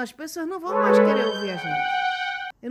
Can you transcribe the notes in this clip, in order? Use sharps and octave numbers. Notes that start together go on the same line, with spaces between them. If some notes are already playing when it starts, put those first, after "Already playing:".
G#3 A4 B4 C#5
G6
F#5 G5